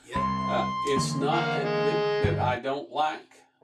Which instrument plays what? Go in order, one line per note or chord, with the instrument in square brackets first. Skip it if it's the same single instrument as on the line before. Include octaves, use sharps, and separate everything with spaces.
[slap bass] C2 [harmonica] C6
[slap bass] D3 E3 A#3
[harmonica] A#4 F5 F#5
G#3
[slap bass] G2 D3 D#3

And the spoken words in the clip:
Yep. Uh, it's not that that I don't like.